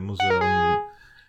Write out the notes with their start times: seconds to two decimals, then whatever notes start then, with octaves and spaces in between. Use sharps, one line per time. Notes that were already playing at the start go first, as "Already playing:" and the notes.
0.20 F#5
0.30 A#4
0.41 G#4